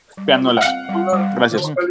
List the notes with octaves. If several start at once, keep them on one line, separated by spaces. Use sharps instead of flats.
G3
F4
F#5
C4 F5
G3
G3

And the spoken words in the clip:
Pianolas. Gracias.